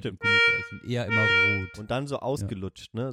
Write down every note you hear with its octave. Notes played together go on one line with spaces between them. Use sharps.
A#4
A#4